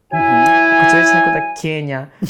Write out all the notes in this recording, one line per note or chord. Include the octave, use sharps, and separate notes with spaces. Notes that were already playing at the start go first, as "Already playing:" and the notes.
F#3 E4 E5 G#5